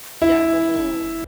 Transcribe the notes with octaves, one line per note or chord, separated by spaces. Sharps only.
E4